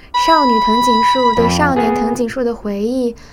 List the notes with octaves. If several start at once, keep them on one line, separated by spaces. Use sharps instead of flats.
B5
F2
B3 G#4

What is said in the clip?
少女藤井树对少年藤井树的回忆，